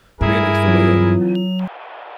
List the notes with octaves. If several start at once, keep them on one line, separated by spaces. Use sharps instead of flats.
A1 G2 E4 G#4 A#4
E3 F#3 C4 F4